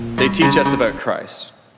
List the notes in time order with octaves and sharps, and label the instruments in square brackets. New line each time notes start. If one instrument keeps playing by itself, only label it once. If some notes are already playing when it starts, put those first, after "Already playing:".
Already playing: [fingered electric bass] A#2
[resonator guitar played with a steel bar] B2 [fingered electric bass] G3
[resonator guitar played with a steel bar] C#3
[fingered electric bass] C#4
[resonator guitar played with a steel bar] C#3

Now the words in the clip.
they teach us about Christ.